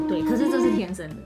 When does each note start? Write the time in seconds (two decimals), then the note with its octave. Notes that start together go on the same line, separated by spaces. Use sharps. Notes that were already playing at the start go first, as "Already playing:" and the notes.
Already playing: D#4
0.40 D#4
0.48 F4
0.63 D#4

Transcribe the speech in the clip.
对，可是这是天生的。